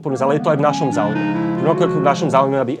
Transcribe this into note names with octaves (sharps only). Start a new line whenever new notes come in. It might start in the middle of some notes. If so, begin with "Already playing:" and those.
C#3 F3 G#3 A#3
B3
C#4
C#3 F3 G#3 D4
D#4
E4
F4
C#3 F3 G#3 F#4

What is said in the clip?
odpovednosť, ale je to aj v našom záujme. Rovnako ako v našom záujme, aby